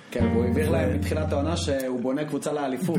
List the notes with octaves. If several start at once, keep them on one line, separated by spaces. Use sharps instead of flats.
F2 G#2 G3 A#3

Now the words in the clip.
כן, והוא העביר ו- להם מתחילת העונה שהוא בונה קבוצה לאליפות.